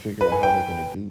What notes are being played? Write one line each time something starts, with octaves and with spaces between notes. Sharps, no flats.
B4
G#5
G5